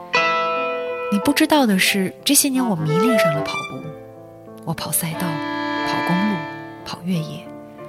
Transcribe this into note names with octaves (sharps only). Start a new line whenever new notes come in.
B4 E5
F#3
G#2
A4
E5
G2
D6
D4 E4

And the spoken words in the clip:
你不知道的是，这些年我迷恋上了跑步。我跑赛道，跑公路，跑越野。